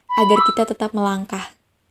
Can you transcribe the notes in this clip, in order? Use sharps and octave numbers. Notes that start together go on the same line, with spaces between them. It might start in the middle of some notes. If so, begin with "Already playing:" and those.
B5
E6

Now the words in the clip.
agar kita tetap melangkah.